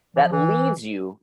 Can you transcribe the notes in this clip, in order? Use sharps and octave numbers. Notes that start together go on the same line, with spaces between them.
E3
F3
E3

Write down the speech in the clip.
that leads you